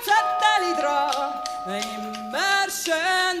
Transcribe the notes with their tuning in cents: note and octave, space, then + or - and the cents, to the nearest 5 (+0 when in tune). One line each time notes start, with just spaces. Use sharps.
D#5 +0 F#5 -15 D#6 +0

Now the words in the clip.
Zettel dran. Immer schön